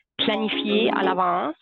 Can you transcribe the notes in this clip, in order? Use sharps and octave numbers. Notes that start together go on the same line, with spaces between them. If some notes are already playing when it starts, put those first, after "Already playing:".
C#4
D5 G5 B5
C#4 D#4 F4 G#4
G3 A3 F#4 G#4 C5
C#4 D#4 G#4
C#4 F#4 G#4 A4 F#5 G#5